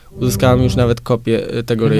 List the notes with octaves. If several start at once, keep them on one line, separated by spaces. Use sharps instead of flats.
G#1 C#2 F#2 A2 G3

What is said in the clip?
uzyskałem już nawet kopię y, tego Mhm.